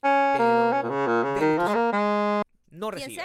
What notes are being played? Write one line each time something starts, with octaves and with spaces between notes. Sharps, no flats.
C#4
A#3
C#4
A#2
C#3
A#2
C#3
D#3
F3
G#3
A#3
G#3